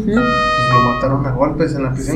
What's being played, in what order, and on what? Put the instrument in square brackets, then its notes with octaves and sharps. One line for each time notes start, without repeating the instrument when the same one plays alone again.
[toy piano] B4 [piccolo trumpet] D#5
[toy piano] F#4 C#6 D#6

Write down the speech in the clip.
Pues lo mataron a golpes en la prisión.